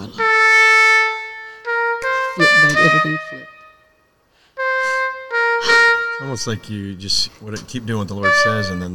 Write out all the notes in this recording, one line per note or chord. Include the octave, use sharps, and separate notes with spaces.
A4
A#4
C5
D5
D#5
C5
A#4
A#4
D5